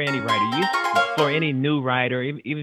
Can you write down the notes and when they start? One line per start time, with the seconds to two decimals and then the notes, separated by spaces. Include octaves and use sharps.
0.07 C#4 A#5 C#6
0.28 G4 G#5 C6
0.51 C4 G5 A#5
0.62 G5 A#5
0.73 F4 G#4 A#5 C#6
0.84 G#5 C6
0.95 A#3 C#5 F5
1.17 C#4 C5 D#5
1.21 G#4